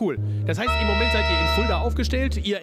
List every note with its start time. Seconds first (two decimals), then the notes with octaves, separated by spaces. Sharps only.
0.17 G#2
0.68 D2 A#4 E5 E6